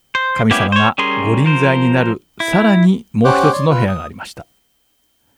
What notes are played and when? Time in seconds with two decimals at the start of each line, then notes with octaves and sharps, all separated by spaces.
0.15 C5
0.51 A#3 B3 C#4 E4 G4
0.72 C5 C#5
0.98 G3 C#4 G#4 A#4 C6
1.44 F3 A#4 C5
2.40 E4
3.25 C#4 G4 C5 F#5 D6
3.52 C#5 D5 C6
3.70 F4 B4
3.89 D#6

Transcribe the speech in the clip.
神様が御臨在になるさらにもう一つの部屋がありました。